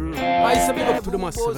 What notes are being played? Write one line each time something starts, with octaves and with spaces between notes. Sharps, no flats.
C4 F4
C3 D#4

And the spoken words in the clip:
I say big up to the massive.